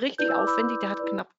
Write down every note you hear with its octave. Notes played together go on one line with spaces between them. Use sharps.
E4 B4 D5 G6
E6
D6
B5 E6
E4 B4 D5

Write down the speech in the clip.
richtig aufwendig, der hat knapp